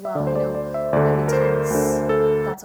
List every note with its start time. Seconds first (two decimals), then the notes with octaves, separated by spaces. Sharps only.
0.05 E5
0.15 D2 D3 D5
0.27 C5
0.35 D5
0.55 D5
0.74 E5
0.93 D2 D3 D5
1.28 A#4
1.33 C5
1.70 D2 D3
2.09 A4